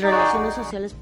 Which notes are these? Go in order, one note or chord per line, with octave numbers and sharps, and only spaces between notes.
D#4 F#4 G#4 D5 G5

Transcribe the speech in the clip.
relaciones sociales